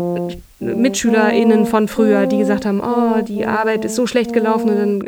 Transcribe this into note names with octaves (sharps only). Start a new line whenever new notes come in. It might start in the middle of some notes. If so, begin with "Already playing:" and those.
Already playing: F3
G3
A#3
C4
A#3
A3
A#3